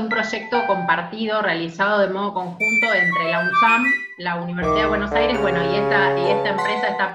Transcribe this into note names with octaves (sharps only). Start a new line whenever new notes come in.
B6
G5
D7
B6
B6
C#6
E5
G6
D6
D#7
B6
C2 D#3 E5 D6
D3
C#3 G4 F6
B4 F5 A5
F#5 C6 B6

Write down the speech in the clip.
un proyecto compartido, realizado de modo conjunto entre la UNSAM, la Universidad de Buenos Aires, bueno, y esta, y esta empresa, esta